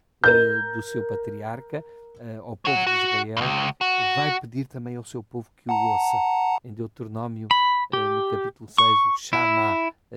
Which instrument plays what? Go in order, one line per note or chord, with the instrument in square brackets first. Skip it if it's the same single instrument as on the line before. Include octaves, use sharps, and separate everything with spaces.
[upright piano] A#4 G6
[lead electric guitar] F#3 F#5
F#4
C#2 G2
F#4
[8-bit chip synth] F#5 A5 A#5
[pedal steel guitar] B5
G4
C#6
E4